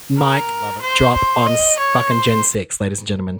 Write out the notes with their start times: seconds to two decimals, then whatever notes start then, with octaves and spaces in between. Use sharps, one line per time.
0.18 A#4
0.82 C5
1.15 C5
1.47 D#5
1.79 C#5
2.11 C5